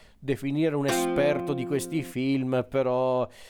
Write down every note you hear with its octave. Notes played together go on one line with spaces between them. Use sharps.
F3 C4 F4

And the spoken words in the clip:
definire un esperto di questi film, però